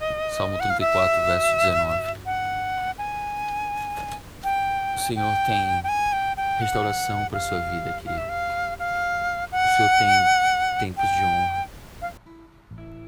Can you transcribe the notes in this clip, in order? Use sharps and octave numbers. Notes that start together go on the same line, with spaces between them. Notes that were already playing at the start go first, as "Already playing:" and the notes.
Already playing: D#5
F#5
F5
E5
F#5
G#5
G5
G5
G5
G#5
G5
G5
F#5
F5
F5
E5
F5
F5
F#5
G5
F5